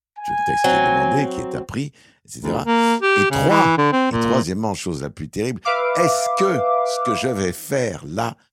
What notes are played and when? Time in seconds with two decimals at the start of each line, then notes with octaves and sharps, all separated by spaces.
0.18 G#5
0.64 F#3 C4
2.41 D2
2.66 A#3
3.00 G4
3.30 C#3
3.50 E3
3.78 D3
3.92 C4
4.11 A#2
5.65 B4 E5 F5 D6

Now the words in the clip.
le texte qui est demandé, qui est appris, etc. Et trois et troisièmement chose la plus terrible, est-ce que ce que je vais faire là